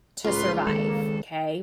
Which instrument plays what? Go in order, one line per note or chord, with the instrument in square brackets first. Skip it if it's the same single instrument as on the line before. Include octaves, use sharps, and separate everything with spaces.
[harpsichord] C#2 [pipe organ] A2 B4 C6 [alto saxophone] F4
[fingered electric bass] D#3 G#3 [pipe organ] A#3 [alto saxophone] A4